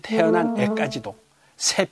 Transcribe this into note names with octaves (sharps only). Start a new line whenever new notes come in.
A3
A3
A#3
G#3
A3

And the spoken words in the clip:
태어난 애까지도 세